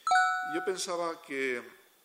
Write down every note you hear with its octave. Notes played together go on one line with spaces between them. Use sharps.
F#5 E6 F#6